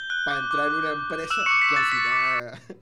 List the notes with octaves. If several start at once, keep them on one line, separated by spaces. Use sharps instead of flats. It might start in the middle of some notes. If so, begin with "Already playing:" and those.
Already playing: G6 G7
F#6
D6
D6
D6
F#6
D6
E6 F#6 E7
C#6 D6 C#7
B6
D6
A6
D6 B6
D6